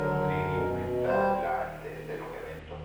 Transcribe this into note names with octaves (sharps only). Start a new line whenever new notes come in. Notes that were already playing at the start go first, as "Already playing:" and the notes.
Already playing: D3 F#3 A#4
F#2
B2
B2
G3 C5